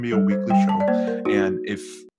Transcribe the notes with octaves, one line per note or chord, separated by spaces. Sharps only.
G3 A4
C5
G3 G5
A5
D5
A#3 C5
A#4
D#4 F#4